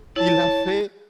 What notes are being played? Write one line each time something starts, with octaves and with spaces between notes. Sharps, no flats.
E4 C#5 A5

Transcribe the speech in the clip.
y la fe